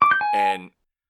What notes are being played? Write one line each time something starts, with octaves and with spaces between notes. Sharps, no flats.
D6
G6
G#5